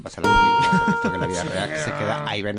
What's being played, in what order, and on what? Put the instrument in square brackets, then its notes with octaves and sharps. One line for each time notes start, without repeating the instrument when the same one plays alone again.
[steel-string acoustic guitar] A#4